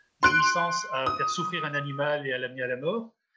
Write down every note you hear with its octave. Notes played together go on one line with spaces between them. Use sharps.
C6 F#6 D7
D#6